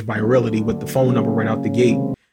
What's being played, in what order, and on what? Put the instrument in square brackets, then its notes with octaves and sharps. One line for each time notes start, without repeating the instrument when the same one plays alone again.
[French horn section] D2 D3 [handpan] F#3 A#3 C#4
[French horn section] C#3 [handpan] F#3 A#3 C#4
[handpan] C3 D#3 G#3 C4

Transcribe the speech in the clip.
virility with the phone number right out the gate.